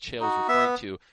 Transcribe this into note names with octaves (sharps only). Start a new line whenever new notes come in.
D#4 F#4
B3 E5